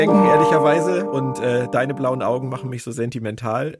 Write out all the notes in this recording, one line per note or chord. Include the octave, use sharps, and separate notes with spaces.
G3 A#3 D4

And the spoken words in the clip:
denken, ehrlicherweise. Und äh, deine blauen Augen machen mich so sentimental.